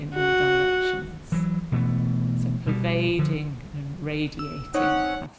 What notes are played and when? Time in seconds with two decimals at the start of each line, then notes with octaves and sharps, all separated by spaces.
0.15 F#4
1.32 E3 F#3
1.72 B2 E3 A3
2.66 B2 G3
3.19 D3 F3
4.39 E6
4.74 C4 C#4 D#4 C#5 F#5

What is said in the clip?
in all directions. So pervading and radiating have